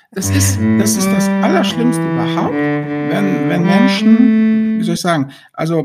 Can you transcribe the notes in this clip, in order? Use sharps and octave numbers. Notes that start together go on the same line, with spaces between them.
G2
A2
G3
E3
D3
D3
G3
A3